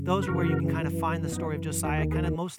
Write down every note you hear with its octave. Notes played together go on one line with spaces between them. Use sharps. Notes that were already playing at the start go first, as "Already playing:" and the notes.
Already playing: F#2 C#3
B4
F#2 C#3 E3 F#4 A#4
F#2 E3
F#2 E3 B3 D#4
D#2 D#3 D#4 F#4
E4 G#4
G#4 B4
F#4 A#4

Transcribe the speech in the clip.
Those are where you can kind of find the story of Josiah, kind of most